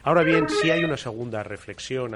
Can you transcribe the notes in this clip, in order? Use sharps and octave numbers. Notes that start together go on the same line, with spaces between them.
C5
A4
D#4
G#4
D#5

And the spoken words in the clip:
Ahora bien, si hay una segunda reflexión.